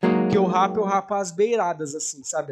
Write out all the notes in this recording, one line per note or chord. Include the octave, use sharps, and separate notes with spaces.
F#3 G#3 A#3 D#4 F#4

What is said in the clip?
O que eu rapo, eu rapo as beiradas, assim, sabe?